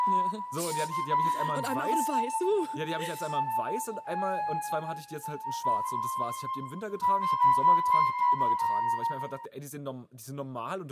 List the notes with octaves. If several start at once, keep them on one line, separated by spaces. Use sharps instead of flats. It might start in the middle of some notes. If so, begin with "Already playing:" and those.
Already playing: B5
A#5
C6
B5
A#5
A5
A5
G#5
A5
A#5
B5
C6
B5
C6
B5
B5
C6
B5
B5
A#5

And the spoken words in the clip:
Ja. So und die, hatte ich, die habe ich jetzt einmal und in einmal weiß. von weiß, uh. Ja, die habe ich jetzt einmal in weiß und einmal und zweimal hatte ich die jetzt halt in schwarz und das war's. Ich habe die im Winter getragen, ich habe die im Sommer getragen, ich habe die immer getragen, so weil ich mir einfach dachte, ey, die sehen, die sehen normal und